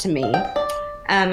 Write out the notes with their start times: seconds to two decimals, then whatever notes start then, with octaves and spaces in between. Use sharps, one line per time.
0.23 F5
0.34 G5
0.45 G5
0.56 D5